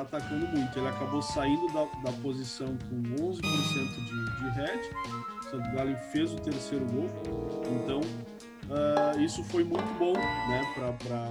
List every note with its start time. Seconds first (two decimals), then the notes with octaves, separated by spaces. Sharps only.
0.14 F#5
0.75 D5 B5
1.15 A5
3.43 D#3 F3 G3 D#6
4.11 F6
4.42 G5
4.65 A#4
4.94 C6
5.11 E6
5.45 C#5
5.58 F5
5.90 D#5
6.22 G#3 E4 D#5
7.15 E2 D3 D#3
8.97 G#5
9.75 A3 D4
10.15 A#3 D4 B5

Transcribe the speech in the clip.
atacando muito. Ele acabou saindo da, da posição com 11% de, de head. O St. Gallen fez o terceiro gol. Então, Uh, isso foi muito bom, né? Para